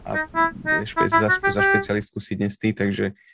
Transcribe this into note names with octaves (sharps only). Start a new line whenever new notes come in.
D#4
E4
D#4
E4
E4
F#4
G4
G4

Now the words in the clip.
a špe, za, za špecialistku si dnes ty, takže